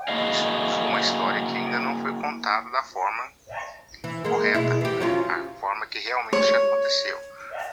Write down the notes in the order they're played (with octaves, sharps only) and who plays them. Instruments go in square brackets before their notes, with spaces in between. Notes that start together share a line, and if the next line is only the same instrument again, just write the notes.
[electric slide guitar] A#3 E4 F#4 G#4 D#5 F5
[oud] E3
G#3 A#3
B2 G#3 E4
E3 G4
F#3 C#4 F4
[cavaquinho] C#5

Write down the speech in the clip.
Estudos de uma história que ainda não foi contada da forma correta, a forma que realmente aconteceu